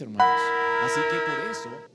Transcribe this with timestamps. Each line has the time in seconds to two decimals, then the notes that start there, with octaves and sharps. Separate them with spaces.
0.20 E4 A#4 F#5 B5